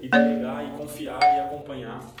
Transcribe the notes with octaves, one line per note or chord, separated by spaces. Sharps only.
A#3 C#5 D5
F#5